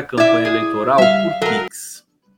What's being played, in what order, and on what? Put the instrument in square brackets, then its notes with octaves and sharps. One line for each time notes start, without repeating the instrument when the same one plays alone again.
[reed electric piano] E4 G#6 [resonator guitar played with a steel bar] D5 E5
[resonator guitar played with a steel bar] G#4
[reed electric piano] G3 [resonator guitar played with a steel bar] E5 F5
[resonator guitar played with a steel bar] F#3 A#4 [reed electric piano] A4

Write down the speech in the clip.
a campanha eleitoral por Pix.